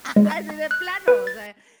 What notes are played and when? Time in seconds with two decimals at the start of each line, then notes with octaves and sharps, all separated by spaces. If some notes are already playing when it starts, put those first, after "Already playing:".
0.16 G#3
0.71 F#6
1.08 B4
1.27 A6